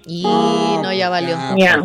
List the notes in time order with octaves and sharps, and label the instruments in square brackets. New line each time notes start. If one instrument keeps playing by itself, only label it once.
[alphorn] A#3 [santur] G#4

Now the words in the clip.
Y no, ya valió. Ya.